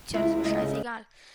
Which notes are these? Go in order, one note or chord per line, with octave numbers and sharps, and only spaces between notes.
C#2 E4
C#2
C#2 D#5
C#3